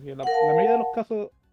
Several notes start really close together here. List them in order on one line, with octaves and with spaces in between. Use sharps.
F#5 A#4 F5 A5